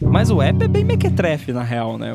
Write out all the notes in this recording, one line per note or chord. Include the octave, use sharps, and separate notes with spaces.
F#2 B2 D3